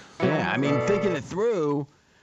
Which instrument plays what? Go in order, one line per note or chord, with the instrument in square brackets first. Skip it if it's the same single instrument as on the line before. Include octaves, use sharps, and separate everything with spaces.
[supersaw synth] E3 F#3 [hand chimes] G#6 C#7
[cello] B2 A4 [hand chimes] B4 D5 D#6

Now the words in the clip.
Yeah, I mean, thinking it through,